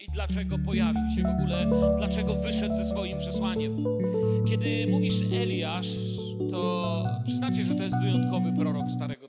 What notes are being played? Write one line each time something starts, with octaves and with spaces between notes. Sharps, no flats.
D2
F#3
D3
A3
D2 F#5
F#3
E5
D3
D5
A3
B4
D2 D5
F#3
D3
A3
F#5
D2 E5
F#3 D5
D3 D5
A3 B4
A2 A4
D4
B4
F#3 B4
A4
A2
A2
D4
F#3
A2
A2 F#4
D4
F#3
A2
A2 A4
D4 F#4
F#4
F#3 A4
A2 E5
B2 F#5
B3
F#3
D4
B2 F#5
B3
F#3
D4
B2 F#5